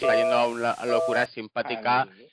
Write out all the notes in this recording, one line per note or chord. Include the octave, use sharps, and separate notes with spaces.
B4 E5 D6
B4 E5 D6